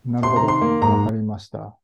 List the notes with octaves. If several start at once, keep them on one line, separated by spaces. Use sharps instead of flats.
C3 C6
A#5
D#3
C6
A#3
G#2 A#5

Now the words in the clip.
なるほど。わかりました。